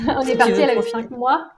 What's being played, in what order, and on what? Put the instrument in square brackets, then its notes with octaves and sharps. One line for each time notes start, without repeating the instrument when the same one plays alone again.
[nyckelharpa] A#4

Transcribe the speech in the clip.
on est si tu partis, veux elle avait profiter 5 mois.